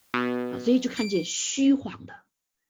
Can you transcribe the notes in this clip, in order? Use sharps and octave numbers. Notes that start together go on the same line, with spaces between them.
B2
D7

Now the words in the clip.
啊，所以就看见虚晃的